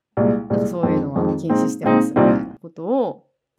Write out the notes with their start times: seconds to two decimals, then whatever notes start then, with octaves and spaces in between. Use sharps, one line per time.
0.17 C2 A#2 G#3
0.50 C2 A#2 G#3
0.83 F2 D#3 G#3 C4
1.16 F2 D#3 G#3 C4
1.50 A#2 G#3 C4 D#4
1.83 A#2 G#3 C4 D#4
2.16 C2 A#2 F3 C4 D#4